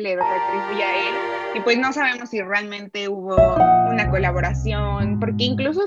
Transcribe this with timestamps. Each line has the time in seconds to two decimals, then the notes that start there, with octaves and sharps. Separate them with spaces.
0.21 F4 G4 A#4 D5 A5 A#5
3.37 A#1 E5
3.56 A#2 F3 D#4 F#5
4.04 C2 C#3
4.99 G#2 B2 G#3